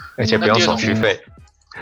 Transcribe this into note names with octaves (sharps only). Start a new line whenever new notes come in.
A3
A3
A2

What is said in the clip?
而且不用手续费。